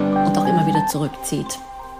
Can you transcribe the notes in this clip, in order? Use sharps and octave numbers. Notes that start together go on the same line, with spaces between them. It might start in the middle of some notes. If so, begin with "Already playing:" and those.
Already playing: D3 G3 B3 D4
G5
G#5
A5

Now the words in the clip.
und auch immer wieder zurückzieht.